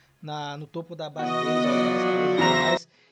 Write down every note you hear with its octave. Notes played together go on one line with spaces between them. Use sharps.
E3 B3 F#4 D#5
F3 F#3 F#4 D5
E2 C5 E5 A#5 A#6